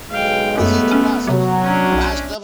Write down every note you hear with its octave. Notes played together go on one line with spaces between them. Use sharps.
B1 G#3 F5 G5
F#2 A3 B3
C#4
C3 F#3
C#4 D4
B1